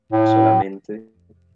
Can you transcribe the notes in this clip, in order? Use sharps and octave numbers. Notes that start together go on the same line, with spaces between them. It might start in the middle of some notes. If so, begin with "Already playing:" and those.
A2